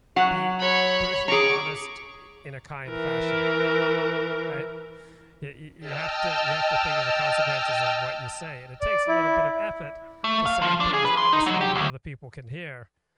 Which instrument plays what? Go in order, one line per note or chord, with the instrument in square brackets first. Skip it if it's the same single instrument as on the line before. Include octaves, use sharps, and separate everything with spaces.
[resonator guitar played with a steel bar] F#3 F#5
[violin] C#5 B5
[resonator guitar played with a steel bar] G#4 A#5 [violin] C#6 D6
[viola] E3 A#4
[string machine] D#5 G5 A5 E6 F6
[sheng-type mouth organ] D5
E4
[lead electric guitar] A3
F5
F3
D4
G#4
B4
C6
D#4
F#3
G4
D2